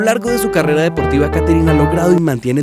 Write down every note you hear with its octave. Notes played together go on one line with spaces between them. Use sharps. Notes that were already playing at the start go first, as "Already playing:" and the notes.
Already playing: G3
G1 G4
E3
D#2 G4
D#2 A4
D#3 A4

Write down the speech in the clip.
largo de su carrera deportiva, Katherine ha logrado y mantiene